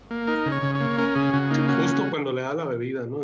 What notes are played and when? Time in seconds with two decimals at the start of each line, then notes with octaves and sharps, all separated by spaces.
0.11 A#3
0.27 D#4 A#4
0.46 C#3
0.52 C#5
0.63 C#3
0.75 C#5
0.81 A#3
0.98 C#4 A#4
1.15 C#3 G#4
1.33 C#3 F#4
1.50 A#3 D#4
1.68 C#4 F#4
1.86 C#3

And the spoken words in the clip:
Justo cuando le da la bebida, ¿no?